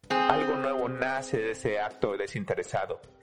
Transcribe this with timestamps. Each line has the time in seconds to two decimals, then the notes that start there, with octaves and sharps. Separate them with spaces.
0.10 C4 G#4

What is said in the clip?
Algo nuevo nace de ese acto desinteresado